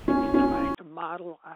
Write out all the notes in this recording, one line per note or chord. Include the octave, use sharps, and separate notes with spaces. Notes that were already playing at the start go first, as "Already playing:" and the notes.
C#4
C#4